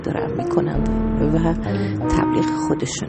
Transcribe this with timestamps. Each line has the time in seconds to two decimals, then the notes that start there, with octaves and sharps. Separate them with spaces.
0.18 A#4
0.39 F4
0.75 D#1 A3
1.66 G#2 G3
2.01 B2 D#4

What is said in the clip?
دارم می‌کنم و تبلیغ خودشون